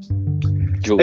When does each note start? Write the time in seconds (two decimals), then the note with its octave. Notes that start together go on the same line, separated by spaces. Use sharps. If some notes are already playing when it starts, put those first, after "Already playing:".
Already playing: G3
0.10 G2
0.27 D3
0.44 G2
0.61 F2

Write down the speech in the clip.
Giusto.